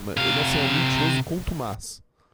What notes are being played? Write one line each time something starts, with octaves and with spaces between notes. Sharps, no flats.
C3 F5